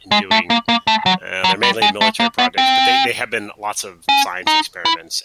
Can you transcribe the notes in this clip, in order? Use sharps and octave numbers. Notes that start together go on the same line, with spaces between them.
G#3
A3
A#3
A#3
A3
F#3
F#3
G3
G#3
A3
A#3
B3
C4
C#4
D#4
E4